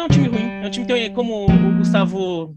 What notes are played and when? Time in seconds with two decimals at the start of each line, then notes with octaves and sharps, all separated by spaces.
0.10 C#3 F3 G3
0.33 G3
1.48 F3 G#3 A#3